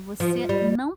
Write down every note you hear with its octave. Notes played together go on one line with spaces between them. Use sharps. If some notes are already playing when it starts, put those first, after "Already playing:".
F3
G3